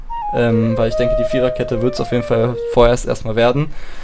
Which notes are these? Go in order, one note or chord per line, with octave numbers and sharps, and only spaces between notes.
A#5
G#5
A#4
D5
C5
D#5
D#5
C5
D5
F5
D5
C5
A#4